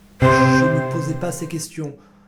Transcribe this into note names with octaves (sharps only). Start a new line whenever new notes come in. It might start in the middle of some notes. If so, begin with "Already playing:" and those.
C3 C5